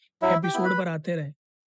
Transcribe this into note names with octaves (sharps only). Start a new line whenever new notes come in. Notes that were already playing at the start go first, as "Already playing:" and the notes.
F#3 E4 E5
G4 G5
B3 E4
B4 B5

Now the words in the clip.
एपिसोड पर आते रहे